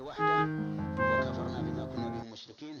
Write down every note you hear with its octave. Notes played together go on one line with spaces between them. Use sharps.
D#3 G#4
D#3
G#2
F2
A#2 C5
C3
F3
D#3
C3
A#2